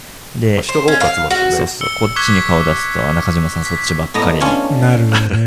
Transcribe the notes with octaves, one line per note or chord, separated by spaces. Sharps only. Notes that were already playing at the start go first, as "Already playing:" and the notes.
C5
C#4
F5
F#4
E6 C#7 G7
C#6 D6 F#6 G#6 B6 G7
B6
A2 B3 D#5 A#5
C#4 D4 F4 C#5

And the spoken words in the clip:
であ人が多く集まるとね。そうそうこっちに顔出すとあ中島さんそっちばっかりになるよね。